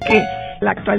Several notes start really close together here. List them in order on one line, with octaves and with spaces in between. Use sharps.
F5 C#5 A5 F#5